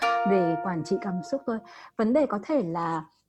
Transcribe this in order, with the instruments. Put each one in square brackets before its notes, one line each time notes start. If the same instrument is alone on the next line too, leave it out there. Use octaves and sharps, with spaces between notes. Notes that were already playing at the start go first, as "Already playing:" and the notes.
[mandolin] F4 A#4 D6 F6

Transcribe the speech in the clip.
về quản trị cảm xúc thôi. Vấn đề có thể là